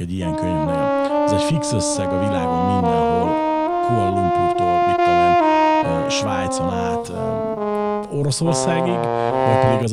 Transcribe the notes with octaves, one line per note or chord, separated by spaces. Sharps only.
D#4
C#4
D4
D4
C#4
B3
A#3
D#4
F4
F4
F4
F4
D#4
C#4
C4
A#3
A3
G#3
C3
A#2
C3